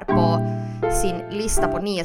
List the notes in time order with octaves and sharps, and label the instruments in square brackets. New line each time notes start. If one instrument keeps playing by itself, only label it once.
[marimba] A#2 G3 A#3 D4 [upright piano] E4 G4
[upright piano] F4 A4
[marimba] C3 G3 D4 [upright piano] E4 G4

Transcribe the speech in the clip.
på sin lista på nio